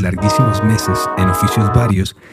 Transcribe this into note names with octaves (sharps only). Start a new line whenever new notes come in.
F#2 D#3 G#3 B3 D#4
D#4 F#4
E4 G#4
F#4 A4